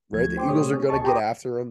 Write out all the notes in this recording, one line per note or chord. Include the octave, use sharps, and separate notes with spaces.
D2 F3 A3 G#6
C5 G5 C6 D6
B2 A3 G4 C#5 D#6
C#4
C#2 G#4 D#5 A5 C#6
G4 G5 A#5 C6 D6 D#6